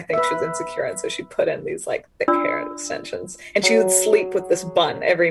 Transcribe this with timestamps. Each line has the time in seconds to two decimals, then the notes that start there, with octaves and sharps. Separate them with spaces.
0.13 B4 E5
2.28 D4 F4 D5 E6
3.63 F#3 G#4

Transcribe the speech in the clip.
think she was insecure. And so she put in these like thick hair extensions. And she would sleep with this bun every